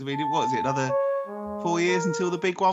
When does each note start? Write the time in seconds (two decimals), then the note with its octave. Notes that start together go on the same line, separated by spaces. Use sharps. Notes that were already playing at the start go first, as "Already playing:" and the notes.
0.13 A5
0.89 C#5
1.27 G#3
1.88 A#4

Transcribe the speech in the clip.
I mean, what is it? Another four years until the big one.